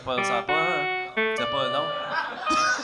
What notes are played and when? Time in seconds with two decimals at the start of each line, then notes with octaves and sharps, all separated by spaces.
0.17 G3
0.49 F#4
1.17 A3
1.38 D5
2.46 D#5